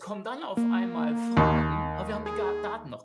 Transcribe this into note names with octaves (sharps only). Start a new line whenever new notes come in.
A#3
D#2
G#4